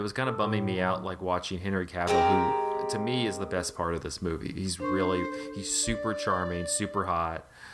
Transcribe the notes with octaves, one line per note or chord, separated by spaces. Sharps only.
A4
A2
F#3
G#3 C4 G4 A#4
D4 A#4 C5 C#6
A4
D5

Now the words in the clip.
was kind of bumming me out like watching henry cavill who to me is the best part of this movie. He's really he's super charming super hot